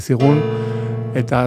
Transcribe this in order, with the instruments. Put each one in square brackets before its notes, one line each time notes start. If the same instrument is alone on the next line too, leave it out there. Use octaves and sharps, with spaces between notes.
[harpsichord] A#1 A3 [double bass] A#2 [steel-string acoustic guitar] C#3